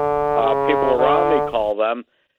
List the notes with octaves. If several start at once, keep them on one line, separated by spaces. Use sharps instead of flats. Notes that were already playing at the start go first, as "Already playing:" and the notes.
Already playing: D3
C#3
D3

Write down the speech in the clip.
uh, people around me call them,